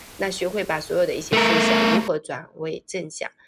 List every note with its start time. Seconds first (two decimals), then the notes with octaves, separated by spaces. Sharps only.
1.33 A3 A#4